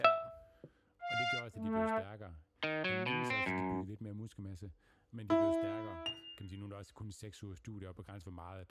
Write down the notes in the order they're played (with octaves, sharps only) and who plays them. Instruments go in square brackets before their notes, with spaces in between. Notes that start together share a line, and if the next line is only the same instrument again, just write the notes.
[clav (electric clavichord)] E5
[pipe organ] F5
A3
[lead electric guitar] D#3
F#3
B2
C4
F#2
[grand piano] E4
F7